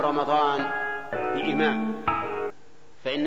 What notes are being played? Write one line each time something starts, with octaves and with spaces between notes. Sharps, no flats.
G#4 F5 G#5
D#4 F#4 A4 B4 D5
A3 G5
E4 G#5 A#5 D#6 E6
D#4 F#4 G#4 A#4 D#5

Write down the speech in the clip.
رمضان بإمام. فإن